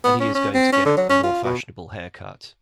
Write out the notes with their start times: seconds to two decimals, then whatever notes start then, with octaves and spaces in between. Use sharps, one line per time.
0.04 B3
0.20 C#4
0.35 C#4
0.54 C4
0.72 C#4
0.86 D3
0.97 F#3
1.10 C#4
1.24 F4
1.44 B2